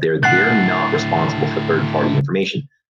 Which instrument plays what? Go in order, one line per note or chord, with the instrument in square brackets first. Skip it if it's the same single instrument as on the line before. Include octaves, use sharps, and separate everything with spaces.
[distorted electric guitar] A2 D3 [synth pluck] F#5 F#6 [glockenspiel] A6 C7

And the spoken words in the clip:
there. They're not responsible for third party information,